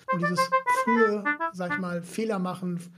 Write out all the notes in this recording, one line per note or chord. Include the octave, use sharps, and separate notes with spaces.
C5
D5
C5
C5
B4
C5
B4
A4
D4
E4
D4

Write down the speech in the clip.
Und dieses frühe, sag ich mal, Fehler machen,